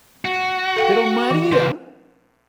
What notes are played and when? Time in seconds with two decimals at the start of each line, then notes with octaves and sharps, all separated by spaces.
0.25 F#4
0.76 A4 F5 G5
1.31 E3
1.52 C#3 B4 C5 C6